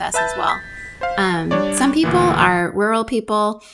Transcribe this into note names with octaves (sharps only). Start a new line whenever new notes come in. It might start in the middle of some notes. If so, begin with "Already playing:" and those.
B4 E5 A5 G6 A6
B6
C5 F5
G3 D4 C#5 D5
D2 A#2 E3